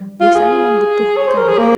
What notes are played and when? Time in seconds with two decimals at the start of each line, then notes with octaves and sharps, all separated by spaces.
0.21 F4
0.35 G#4
1.17 C#5
1.27 C5
1.37 A#4
1.48 G#4
1.58 A#3